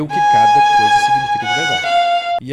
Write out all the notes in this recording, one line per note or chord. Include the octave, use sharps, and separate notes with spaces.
G#5
F#5
F5